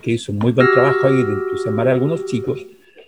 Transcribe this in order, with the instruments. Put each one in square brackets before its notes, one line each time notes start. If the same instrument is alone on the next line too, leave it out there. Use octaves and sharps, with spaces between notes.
[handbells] F#4 G4 E6 F6 A#6